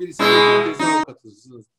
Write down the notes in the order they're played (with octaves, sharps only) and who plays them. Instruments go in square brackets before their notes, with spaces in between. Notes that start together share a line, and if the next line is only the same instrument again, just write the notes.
[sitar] B2 G#3 E4
D#4